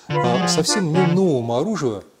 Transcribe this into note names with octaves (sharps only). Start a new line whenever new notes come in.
D3 F4 B4 F5 B5
F3
F#3
F3 G#4 D5 F#5
D4 F4 B4
D3 C#4 F#4 C#5